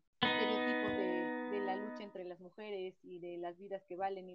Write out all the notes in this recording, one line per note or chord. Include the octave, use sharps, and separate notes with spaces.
B3 D#4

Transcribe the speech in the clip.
estereotipos de, de la lucha entre las mujeres y de las vidas que valen y